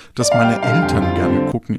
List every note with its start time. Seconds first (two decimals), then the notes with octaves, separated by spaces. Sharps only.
0.20 D5
0.32 F5
0.43 G3 G5
0.63 D3 F5
0.82 F2 G4
1.02 G3 F4
1.22 D3 C4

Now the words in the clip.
das meine Eltern gerne gucken.